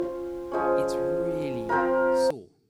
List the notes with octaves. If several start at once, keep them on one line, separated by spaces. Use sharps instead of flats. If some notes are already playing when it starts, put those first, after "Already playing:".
Already playing: C#4 F4 C5
F3 G#3 C#4
F3 C4 F4 A#4